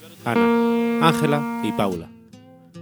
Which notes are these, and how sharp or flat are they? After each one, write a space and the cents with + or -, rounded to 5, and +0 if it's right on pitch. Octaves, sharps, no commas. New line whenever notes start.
A#3 +0